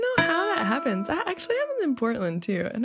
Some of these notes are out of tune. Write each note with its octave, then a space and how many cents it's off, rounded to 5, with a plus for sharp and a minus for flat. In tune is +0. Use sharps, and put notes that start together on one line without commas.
E4 +20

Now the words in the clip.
know how that happens. That actually happens in Portland too. And